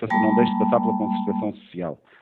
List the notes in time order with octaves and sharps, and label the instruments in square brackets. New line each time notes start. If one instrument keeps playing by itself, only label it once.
[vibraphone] G3 G#3 A#3 G5 A5 B5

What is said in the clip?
não deixe de passar pela concertação social.